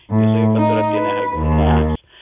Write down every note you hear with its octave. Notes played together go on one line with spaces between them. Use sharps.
A2
D#4
B4
D#2